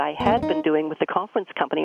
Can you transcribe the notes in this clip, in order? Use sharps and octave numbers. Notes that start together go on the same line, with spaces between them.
B3
A#3
D4
C4
D#4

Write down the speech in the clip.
I had been doing with the conference company.